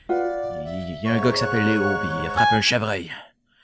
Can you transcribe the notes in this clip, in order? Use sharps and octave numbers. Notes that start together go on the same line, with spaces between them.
F4 B4 D5 F#5
E5
G#2 C#5 C#6
F#6
G#5